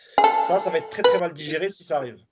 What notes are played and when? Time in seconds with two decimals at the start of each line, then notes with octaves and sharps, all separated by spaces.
0.18 G#4
0.24 A4
1.04 B4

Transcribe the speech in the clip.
ça, ça va être très très mal digéré si ça arrive.